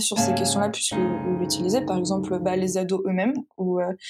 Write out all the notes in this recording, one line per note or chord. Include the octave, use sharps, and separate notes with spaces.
G#2 C#3 A#3 E5 G#5 A5
D2 G2 C#3 D#4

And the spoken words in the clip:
sur ces questions-là puisse l'utiliser, par exemple bah, les ados eux-mêmes ou euh,